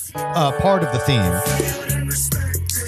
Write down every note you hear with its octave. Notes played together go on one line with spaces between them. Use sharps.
D3 B4 D#5 G#5
A4 C#5 D5 F#5 G5